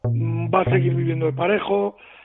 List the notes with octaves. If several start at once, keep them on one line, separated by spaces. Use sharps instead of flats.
A#2
A#2
C3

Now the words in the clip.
mm, va a seguir viviendo de parejo.